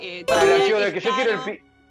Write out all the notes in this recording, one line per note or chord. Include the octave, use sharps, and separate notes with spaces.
C5
E4
G4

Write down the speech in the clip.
eh, para el todavía archivo del es que yo quiero el,